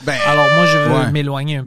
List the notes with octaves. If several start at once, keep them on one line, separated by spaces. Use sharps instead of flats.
D5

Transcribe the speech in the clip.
Ben, Alors moi, je veux ouais. m'éloigner un peu.